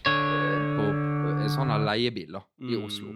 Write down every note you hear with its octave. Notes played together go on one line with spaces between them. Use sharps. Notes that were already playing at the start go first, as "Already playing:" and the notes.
D3 C#5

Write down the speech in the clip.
eh, på en sånn leiebil da, i Oslo.